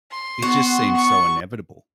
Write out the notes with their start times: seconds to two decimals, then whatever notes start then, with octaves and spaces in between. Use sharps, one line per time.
0.11 C6
0.42 B3 F#4
0.95 C#6